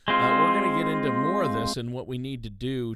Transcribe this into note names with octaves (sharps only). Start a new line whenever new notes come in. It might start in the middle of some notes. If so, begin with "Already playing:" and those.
G#3 C4 F4